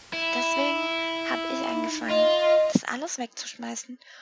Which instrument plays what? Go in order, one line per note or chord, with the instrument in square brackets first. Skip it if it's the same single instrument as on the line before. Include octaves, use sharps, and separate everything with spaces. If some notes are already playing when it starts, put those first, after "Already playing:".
[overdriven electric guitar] E4
[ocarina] D#4
[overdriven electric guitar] F4 [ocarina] D#5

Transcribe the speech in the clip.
Deswegen habe ich angefangen, das alles wegzuschmeißen